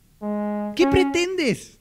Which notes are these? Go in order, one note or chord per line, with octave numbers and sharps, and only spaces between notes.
G#3
C#4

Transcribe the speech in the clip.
¿Qué pretendes?